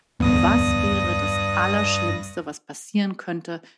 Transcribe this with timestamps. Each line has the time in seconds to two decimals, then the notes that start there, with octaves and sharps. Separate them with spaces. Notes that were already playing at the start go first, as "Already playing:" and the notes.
0.20 D1 E2 G2 B3 D#6 A#6